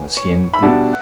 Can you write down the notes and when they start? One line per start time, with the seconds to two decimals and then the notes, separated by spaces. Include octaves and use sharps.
0.53 B5
0.63 B2 G3 D4 F#5 A5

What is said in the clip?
naciente